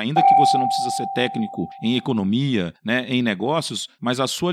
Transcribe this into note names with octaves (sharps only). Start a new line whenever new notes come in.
F#5 G5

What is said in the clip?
ainda que você não precisa ser técnico em economia, né, em negócios, mas a sua